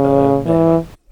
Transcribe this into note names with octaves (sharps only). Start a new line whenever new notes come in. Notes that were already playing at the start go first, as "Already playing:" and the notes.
Already playing: C#3
E3